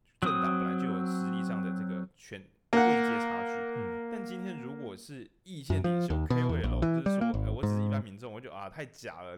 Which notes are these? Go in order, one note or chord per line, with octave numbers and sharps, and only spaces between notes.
F#3 C4 D#6
A#3 F#5
F#2
F3
D#2
B2
E2
A#1
E3
G3
A#3
G#1
G#2